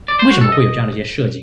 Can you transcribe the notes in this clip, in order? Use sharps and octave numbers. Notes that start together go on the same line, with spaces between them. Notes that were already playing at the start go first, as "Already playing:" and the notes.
D5
C5
F#4
A4
D#5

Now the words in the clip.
为什么会有这样的一些设计？